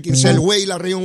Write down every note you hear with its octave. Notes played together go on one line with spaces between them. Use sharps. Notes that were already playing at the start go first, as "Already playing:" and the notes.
C3
G3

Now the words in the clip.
quién es el juez y la región